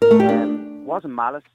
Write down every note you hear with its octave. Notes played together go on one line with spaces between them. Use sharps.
A#4
A3
G4
D4